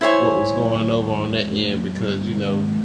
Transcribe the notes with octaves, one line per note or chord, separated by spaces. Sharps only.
E4 C5 C#5 G#5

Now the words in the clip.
what was going over on that end because you know